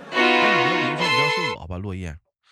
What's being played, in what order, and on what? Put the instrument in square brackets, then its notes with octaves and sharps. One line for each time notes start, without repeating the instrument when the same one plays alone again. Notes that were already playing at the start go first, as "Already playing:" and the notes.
[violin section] B3 D#4 F4 F#4
A4 B4 C6 E6